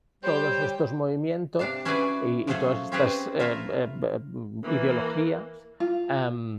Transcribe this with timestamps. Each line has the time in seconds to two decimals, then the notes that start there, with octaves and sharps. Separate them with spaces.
0.23 G3 G4 C5 C#5 G5
1.59 C3 D4 F5 A5
1.85 C#4 E4 F#4 G#4 B4 D5
2.47 F3 F#3 A3 C#4 G#4 A4
2.92 C4 C#4 G4 G#4 B4 C5
3.39 A3 E4 F4 A#4 E5
4.64 E3 A#3
5.80 F4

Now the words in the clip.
todos estos movimientos y, todas estas eh, eh, eh, ideologías